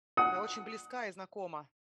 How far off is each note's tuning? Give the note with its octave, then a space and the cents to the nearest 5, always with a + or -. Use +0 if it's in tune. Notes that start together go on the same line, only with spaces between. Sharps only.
F#5 +0 D#6 +20